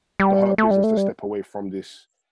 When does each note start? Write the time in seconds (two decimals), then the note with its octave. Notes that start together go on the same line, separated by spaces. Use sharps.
0.20 G3
0.58 A3
0.71 G3
0.84 A3
0.97 G3